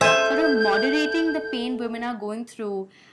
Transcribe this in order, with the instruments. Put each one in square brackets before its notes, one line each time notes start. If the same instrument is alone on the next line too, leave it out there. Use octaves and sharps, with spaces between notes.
[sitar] B2 A4 [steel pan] C5 G#5 [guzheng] E5 [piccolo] G6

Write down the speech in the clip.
sort of moderating the pain women are going through.